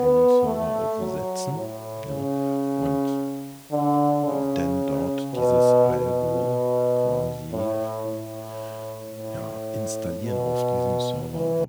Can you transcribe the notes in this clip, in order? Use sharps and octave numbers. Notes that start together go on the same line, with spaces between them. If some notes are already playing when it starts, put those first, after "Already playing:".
Already playing: B3
A3
F#3
A2
C#3
D3
C#3
B2
B2
A2
A2
A2
B2
E3